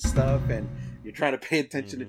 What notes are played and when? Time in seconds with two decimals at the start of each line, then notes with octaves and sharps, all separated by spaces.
0.04 C4
0.16 B2
0.28 F#3